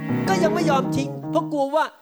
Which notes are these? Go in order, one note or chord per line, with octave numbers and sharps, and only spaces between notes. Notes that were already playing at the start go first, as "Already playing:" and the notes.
Already playing: D#3 A3 C#4
B2
F#3
G#3
E3
F#3
D#3
C#3
D#3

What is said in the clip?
ก็ยังไม่ยอมทิ้ง เพราะกลัวว่า